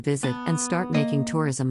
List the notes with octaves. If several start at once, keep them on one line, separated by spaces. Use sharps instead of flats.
B3 A5
A#3 D#5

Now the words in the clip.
visit and start making tourism